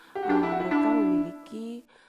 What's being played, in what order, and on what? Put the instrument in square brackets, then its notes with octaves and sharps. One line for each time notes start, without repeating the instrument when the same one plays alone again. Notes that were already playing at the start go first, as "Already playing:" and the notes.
[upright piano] G4
F#4
[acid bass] D4 [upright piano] G4
[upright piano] E4
F#4
E4
[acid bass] D4 [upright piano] E4